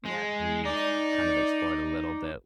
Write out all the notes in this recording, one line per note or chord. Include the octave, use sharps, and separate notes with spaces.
G#3
D#4 D5